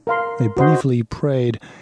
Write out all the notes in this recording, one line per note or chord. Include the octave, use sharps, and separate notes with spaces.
A#4 F5 C6
F#4 C5 D#5 F#5 C6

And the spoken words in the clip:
They briefly prayed